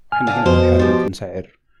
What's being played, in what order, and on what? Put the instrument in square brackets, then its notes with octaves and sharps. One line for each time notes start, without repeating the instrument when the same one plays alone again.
[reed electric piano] G#5 F6
[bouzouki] D3 F5
[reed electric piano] F2 [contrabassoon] B2 [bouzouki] C5
[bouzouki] F3 G4